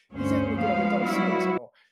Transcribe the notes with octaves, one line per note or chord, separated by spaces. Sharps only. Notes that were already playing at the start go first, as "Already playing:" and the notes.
D2 G2 C#4 C5
F3 G#3 B3 F5
F#3 G3 E4 F#4